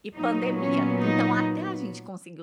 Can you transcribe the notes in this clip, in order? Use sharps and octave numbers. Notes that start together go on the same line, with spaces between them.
A#2 F#3 B3 D#4
C#4
D#4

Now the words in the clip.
e pandemia. Então, até a gente conseguir